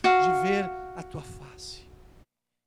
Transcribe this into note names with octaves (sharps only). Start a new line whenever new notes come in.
F#4 F5